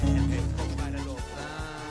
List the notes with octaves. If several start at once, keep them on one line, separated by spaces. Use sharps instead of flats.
C#2 G#2 D#3 C#4